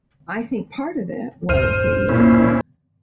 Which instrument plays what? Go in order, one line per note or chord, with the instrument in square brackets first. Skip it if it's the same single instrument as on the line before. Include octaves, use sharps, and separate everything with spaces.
[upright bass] D1 F#2 [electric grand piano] C5 F6 D#7
[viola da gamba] A#2 [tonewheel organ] C#4 E4